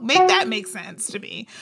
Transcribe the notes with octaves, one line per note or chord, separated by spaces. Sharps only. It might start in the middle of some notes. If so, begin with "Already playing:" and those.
F#4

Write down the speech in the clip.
Make that make sense to me.